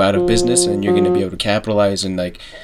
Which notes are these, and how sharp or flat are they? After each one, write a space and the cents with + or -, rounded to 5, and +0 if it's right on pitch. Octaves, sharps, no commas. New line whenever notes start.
F3 +25
F3 +45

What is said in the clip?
out of business and you're gonna be able to capitalize and like